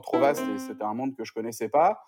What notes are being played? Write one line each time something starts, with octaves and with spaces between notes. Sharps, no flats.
E4
A#3
C4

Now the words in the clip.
trop vaste et c'était un monde que je connaissais pas.